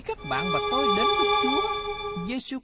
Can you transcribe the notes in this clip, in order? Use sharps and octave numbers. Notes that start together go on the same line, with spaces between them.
G#4 D6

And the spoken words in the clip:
các bạn và tôi đến với Chúa Giêsu